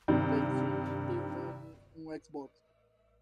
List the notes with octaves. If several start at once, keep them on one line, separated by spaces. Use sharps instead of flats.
G2 C3 D#3